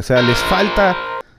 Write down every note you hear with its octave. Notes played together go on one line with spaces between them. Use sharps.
A#4 C5